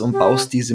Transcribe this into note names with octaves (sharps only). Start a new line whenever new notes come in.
G4